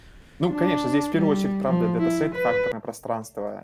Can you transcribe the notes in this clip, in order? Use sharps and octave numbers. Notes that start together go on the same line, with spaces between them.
D4
G3
F3
E4
B4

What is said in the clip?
Ну, конечно, здесь в первую очередь, правда, датасет и факторное пространство.